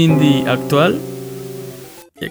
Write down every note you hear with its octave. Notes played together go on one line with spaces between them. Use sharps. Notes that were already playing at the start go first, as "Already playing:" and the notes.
C3 F#3 C#4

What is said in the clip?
indie actual, eh,